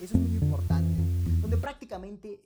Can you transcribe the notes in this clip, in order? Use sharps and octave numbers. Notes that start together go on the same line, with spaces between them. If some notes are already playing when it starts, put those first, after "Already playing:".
F2 A3 C4
F2 D3
F2 E3
F2
E2